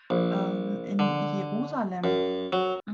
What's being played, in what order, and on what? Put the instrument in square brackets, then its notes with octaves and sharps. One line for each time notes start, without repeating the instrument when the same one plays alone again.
[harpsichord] A#1
D3
F#2
F#3